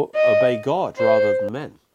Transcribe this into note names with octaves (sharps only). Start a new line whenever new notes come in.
D#5
C5